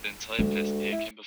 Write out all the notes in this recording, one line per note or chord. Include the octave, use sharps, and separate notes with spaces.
D2 G#3
E4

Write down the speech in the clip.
den tredje plads, de har kæmpet